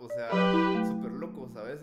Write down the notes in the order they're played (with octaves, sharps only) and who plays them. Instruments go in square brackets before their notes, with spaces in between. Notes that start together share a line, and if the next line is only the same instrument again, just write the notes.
[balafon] D5
[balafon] F#3 [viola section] G4 B4
[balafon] E4
A3